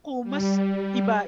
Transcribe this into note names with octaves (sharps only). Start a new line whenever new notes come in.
G3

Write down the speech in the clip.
ko, mas iba